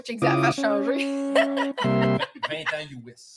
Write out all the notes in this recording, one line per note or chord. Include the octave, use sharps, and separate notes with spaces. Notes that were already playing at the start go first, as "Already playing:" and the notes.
C#3 E4 F4 D6 D#6
C#4
C3 G3 A#3 E5 C6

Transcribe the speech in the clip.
Je sais que ça a fait changer. 20 ans US.